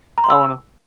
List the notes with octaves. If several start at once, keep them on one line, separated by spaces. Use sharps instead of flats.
A#5
C6
E6